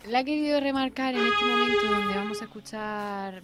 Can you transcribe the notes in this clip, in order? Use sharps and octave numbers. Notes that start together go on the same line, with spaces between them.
G#4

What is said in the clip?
la he querido remarcar en este momento donde vamos a escuchar,